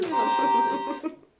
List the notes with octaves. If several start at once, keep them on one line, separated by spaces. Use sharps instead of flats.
G4 C5 A#5